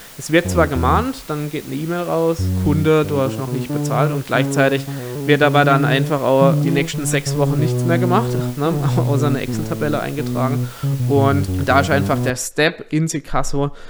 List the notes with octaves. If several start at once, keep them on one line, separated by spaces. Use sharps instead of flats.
F#2
E2
E2
F#2
G2
A2
B2
D3
C#3
C#3
B2
D3
C#3
C#3
D3
E3
D3
E3
D3
C#3
D3
C#3
B2
E3
D3
C#3
B2
B2
A2
B2
C#3
B2
A2
G2
F#2
F#2
G2
B2